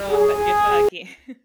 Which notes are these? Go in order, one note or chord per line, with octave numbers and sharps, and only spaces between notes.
G#4